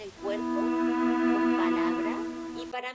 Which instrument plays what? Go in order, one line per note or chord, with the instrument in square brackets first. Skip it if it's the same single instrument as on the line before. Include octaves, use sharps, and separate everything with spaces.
[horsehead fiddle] B3 E4